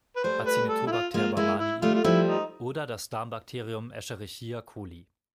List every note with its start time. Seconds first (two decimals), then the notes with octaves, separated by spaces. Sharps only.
0.16 B4
0.24 G3 A3 C5
0.47 B4
0.70 A4
0.87 E4
0.91 F4
1.14 G#3 A#3 F4
1.36 G#3 A#3 E4
1.60 E4
1.82 G3 A3 F4
1.95 F4
2.04 F3 G3 E4
2.27 D#4